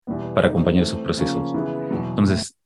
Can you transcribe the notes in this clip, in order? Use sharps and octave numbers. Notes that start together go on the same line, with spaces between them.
E2 B2 G3 B3
E3 G3 C4 D#4
E3 A3 C4
C#3 F3 A#3 C#4 F4
C#3 E3 G#3 B3 E4
E2 B2 F#3
A2